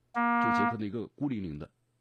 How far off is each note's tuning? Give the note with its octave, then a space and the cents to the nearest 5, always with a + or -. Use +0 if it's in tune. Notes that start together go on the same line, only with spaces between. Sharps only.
A#3 +25